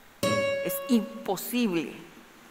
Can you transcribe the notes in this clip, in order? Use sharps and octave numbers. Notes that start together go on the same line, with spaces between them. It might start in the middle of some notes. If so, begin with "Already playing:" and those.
C#5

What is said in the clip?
es imposible.